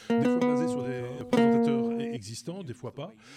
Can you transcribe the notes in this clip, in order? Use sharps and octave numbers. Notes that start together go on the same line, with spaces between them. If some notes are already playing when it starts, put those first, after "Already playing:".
A#3
B3
B3
B3
A#3